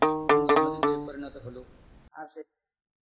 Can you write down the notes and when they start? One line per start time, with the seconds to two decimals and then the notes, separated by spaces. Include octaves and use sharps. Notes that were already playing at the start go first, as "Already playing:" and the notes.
0.02 D#3
0.29 D3
0.49 D3
0.56 D#3
0.83 D3